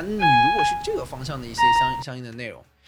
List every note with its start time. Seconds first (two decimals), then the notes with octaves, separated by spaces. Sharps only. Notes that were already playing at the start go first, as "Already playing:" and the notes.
0.20 G#5
1.58 A#5